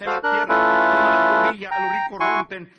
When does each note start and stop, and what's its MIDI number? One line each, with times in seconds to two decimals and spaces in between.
0.06 0.18 66
0.06 0.18 69
0.06 0.18 72
0.06 0.18 77
0.23 0.43 62
0.23 0.43 70
0.23 0.43 90
0.49 1.49 57
0.49 1.49 61
0.49 1.49 64
0.49 1.49 65
0.49 1.49 69
0.49 1.49 71
1.71 2.06 79
1.71 2.06 82
2.20 2.40 64
2.20 2.40 66
2.20 2.40 80
2.20 2.40 84
2.20 2.40 85